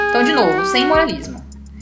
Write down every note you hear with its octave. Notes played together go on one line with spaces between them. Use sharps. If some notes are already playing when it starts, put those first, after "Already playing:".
Already playing: G#4
F#4
G4
F#4
G4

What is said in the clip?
Então, de novo, sem moralismo.